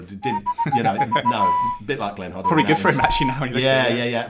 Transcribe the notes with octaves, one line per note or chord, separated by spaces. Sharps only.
G#5
A#5
B5
A#5
G#5
G5
G#5
B5
B5
B5
B5
A#5
G#5
A#5
A#5